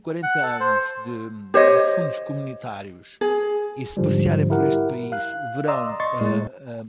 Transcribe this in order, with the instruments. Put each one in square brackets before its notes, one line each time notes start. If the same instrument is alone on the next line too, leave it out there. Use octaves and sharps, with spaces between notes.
[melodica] F#5
A4
C5
[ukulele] G4 C5 C#5 D#5
G#4
[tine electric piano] G#2 D3 F3 G3
E4 G4 A#4 F#5
F5 F#6
D5 D#5 A#5 C6 D#6 E6
D#5 C6 C#6 A6
A2 G#3